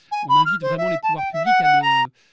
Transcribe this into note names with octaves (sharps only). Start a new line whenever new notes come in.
G#5
B5
F6
C5
E5
A5
G5
E5
F#5
F#5
A#5